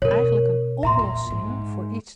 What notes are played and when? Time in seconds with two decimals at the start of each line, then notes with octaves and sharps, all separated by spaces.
0.02 B2 D4 A#4 C#5
0.83 E2 A2 E5 A#5 C6
0.99 A#2
1.30 G#2